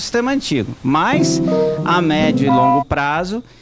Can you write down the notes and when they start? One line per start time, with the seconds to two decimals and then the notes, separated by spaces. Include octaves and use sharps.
1.13 D3 E3 F#3 C4 E4
1.48 A#4 D#5
1.78 D#3 F#3
2.19 A#2 G#3 B3 C4
2.47 F5 B5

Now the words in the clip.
sistema antigo. Mas, a médio e longo prazo,